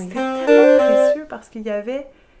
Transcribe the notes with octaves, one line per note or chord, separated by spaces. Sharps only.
C4
D4 A#4
C5
C4 D5